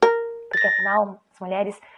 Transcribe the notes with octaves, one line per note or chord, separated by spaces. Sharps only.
A#4
A6 A#6